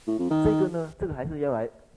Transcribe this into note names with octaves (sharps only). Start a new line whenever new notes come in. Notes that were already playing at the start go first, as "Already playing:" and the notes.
A2
F2
D#3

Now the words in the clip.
这个呢，这个还是要来